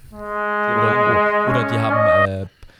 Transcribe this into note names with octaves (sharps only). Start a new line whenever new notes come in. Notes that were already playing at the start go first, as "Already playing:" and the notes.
G#3
C#4
D#5